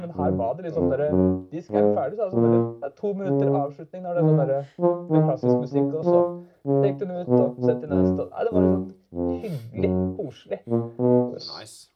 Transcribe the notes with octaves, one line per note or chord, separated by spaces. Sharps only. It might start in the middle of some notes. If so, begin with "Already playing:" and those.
F#2
F2
F#2
G#2
A#2
C#3
D#3
F3
D#3
B2
C#3
F3
C#3
B2
B2
F#2
F#2
F2
F#2
A#2
B2